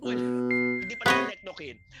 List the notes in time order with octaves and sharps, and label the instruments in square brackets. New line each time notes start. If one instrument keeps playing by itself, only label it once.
[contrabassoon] B2
[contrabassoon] C3 [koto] B3 C#5 D#5